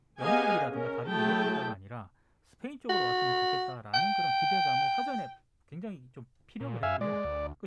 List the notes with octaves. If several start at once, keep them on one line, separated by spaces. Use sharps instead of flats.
B3 G4 G#4 D#5 F5 G#5
C#4 A#4
F#3 A3 E4 G#4 G5 A5
F#4
G5
A#2
F#2 E5 F5 G#5
G#3 D5
D2